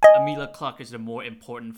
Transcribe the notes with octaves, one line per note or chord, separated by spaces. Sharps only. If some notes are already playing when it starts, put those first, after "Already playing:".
D#5 G#5